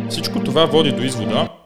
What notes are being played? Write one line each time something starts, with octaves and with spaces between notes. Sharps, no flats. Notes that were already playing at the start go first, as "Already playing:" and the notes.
Already playing: A2 G3 A#3
A2 G3 A#3 D5
E5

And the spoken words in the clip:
Всичко това води до извода,